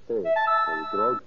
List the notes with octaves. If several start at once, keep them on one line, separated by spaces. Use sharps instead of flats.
E5
A5
E6